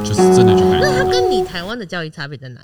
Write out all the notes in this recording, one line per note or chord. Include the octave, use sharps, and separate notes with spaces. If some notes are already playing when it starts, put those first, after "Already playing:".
Already playing: G#2
F#3 F#4
G#2
C#2